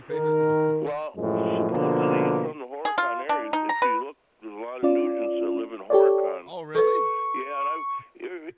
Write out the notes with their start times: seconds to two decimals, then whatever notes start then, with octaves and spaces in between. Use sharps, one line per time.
0.12 D#3 A#4
1.17 F#2 A2 F3 G#3
1.70 B2 D3 F3 A#3
2.85 G#4
2.98 F4
3.29 D4
3.53 D#4
3.69 A#5
3.82 B4
4.83 C#4 F4 D5
5.90 G4 A4 C#5 D5
6.75 A4 B4 C#6